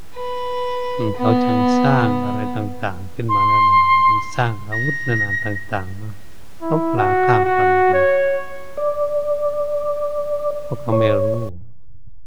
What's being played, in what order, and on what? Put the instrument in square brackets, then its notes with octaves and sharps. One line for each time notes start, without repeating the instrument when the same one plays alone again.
[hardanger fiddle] B4
B3
[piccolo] C6
A#6
[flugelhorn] E4
F#4
F#4
C#5
[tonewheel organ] D5
C#5